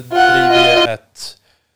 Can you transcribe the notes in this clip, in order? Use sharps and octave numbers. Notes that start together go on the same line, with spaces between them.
F4 F#5
F4 D#5